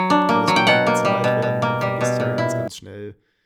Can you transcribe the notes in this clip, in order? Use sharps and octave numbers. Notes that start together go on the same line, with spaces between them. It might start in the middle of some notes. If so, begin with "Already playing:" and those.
Already playing: F#3
D4
A#3
F#3
G5
B2 F#5
A#3
G3
B2
B2
A#3
G3
B2
A#2
E4